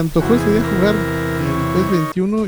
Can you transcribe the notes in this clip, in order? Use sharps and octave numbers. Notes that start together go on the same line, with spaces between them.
E2 C3 E3 F#4
G#4
A#4
C#5
D#3